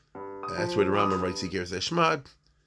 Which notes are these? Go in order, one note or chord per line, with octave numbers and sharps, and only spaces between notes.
G2
D#6
F3
D6
G2 D#6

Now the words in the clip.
That's where the Rambam writes Igeres Eshmad,